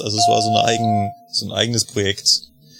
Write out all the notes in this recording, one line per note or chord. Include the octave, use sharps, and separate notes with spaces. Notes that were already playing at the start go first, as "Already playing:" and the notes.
F5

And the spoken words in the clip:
Also es war so eine eigen, so ein eigenes Projekt.